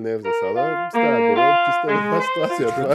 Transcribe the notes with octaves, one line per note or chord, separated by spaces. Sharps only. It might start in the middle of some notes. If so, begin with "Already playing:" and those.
A#4
F4
A#3
F4
G#3
C5
F4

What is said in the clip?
не е в засада, става гола, чиста игрова ситуация. Това